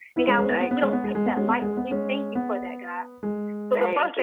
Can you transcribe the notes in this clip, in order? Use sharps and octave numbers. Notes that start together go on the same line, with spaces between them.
B3 E4
G#3 C#4
G#3 C#4
B3
B3
B3
G#3 C#4
B3
G#3
G#3
B3
G#3 C#4
B3
G#3
B3
G#3 C#4
B3
G#3